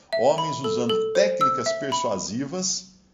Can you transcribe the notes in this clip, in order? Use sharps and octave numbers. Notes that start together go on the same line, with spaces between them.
E5
B5
A4
A4
C5
E6
E5
B5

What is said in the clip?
Homens usando técnicas persuasivas,